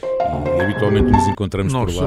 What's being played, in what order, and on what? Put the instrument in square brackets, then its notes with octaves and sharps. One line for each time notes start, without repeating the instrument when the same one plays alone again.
[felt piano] C5
F5
D2
C5
G#6
E1
G4
B2
A5